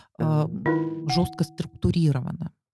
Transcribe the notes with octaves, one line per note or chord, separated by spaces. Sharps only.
A#2
D#3 E4 F4 B4
F#5